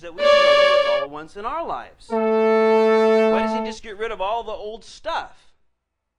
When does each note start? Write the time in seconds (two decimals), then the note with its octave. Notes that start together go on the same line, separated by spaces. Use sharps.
0.21 C#5 D5
2.10 A3 A4